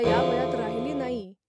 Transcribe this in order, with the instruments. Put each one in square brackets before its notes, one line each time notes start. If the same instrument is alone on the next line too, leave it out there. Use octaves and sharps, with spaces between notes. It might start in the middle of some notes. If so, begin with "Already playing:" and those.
[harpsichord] E2 D3 F3